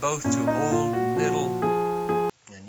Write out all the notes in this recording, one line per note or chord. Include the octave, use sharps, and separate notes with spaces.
A#2 C#4
D#4
A#2 F4
F#4
F3 F#4
F3 G#4
F3 G#4